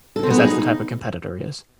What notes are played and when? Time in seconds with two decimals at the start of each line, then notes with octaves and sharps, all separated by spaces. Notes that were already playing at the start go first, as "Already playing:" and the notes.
0.16 A4
0.23 C4
0.30 B3
0.38 G#4
0.45 D#4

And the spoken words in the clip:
because that's the type of competitor he is.